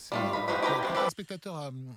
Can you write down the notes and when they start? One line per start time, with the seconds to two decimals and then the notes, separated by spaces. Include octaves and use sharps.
0.12 G3 A3 F4
0.33 D#4 B5
0.48 G#3 C4 D#4 F#4 B5
0.62 E4 G4 B4 G5 A#5
0.83 B3 C4
0.95 G4 A4 B4 A5